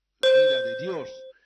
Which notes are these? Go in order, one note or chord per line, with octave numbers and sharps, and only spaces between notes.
C5